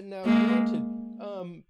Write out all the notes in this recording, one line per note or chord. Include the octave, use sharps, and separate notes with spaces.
G#3 A#3